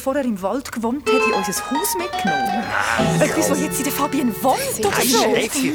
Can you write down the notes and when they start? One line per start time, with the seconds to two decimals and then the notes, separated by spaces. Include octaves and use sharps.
1.06 A4
1.20 C5
1.33 G#5
1.56 D#5
1.75 A#5
1.99 D5
2.13 F#4
2.27 G5
2.49 F#4
2.63 G#5
2.98 C#3 E3 F3 C4 F#4 A4 E5